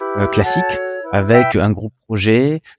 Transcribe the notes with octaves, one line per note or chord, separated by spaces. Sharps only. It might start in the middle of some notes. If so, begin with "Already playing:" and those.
Already playing: E4 G4 B4
F#4 A4 C#5 F#5 A5
E4 B4
E5 G5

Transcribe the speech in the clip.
classique avec un groupe projet,